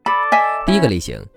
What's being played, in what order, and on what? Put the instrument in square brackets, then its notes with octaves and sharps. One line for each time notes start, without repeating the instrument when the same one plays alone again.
[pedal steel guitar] A4 D5 [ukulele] B5
[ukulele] D#5 E5 G#5
[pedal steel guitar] C#4 [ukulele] E4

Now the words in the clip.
第一个类型，